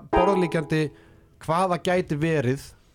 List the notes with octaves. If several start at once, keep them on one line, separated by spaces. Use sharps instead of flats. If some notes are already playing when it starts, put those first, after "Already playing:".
E4 G#4 A4 G5 G#5 A#5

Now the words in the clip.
borðlíkjandi hvaða gæti verið